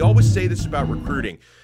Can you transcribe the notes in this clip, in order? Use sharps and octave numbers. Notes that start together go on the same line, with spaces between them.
A2 C#3
G2 C4
D#3
D#2 B3
G3 C#4